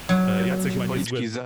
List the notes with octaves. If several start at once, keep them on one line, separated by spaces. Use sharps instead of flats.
F#3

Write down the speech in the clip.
E, ja Jacek ma niezłe